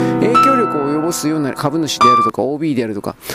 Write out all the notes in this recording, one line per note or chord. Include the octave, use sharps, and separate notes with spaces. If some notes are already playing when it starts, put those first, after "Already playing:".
Already playing: C3 E3 G3 B3
E6
D6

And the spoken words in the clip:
影響力を及ぼすような株主であるとか OB であるとか、